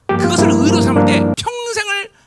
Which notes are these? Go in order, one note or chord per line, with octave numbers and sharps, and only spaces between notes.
G2 F3 A#3 G4
F4
G2 F3 A#3 E4
G2 F3 A#3
G2 F3 A#3 D4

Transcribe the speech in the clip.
그것을 의로 삼을 때 평생을